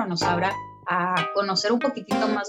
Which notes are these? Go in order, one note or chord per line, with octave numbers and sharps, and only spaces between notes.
G#1 G3 C4 A4 A#4
B5
G4 D#5 F#5 G#5
D#4
A#3 C4 G4 C5 C#5